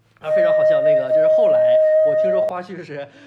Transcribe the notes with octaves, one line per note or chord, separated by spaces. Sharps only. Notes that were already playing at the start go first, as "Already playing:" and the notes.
D#5
D#5